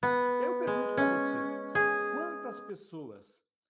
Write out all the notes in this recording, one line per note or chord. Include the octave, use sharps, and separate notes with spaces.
B3
G#3
C#4
G#4